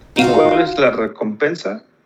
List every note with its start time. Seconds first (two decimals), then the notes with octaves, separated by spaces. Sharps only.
0.16 D#4
0.19 F5
0.21 F#4
0.24 F4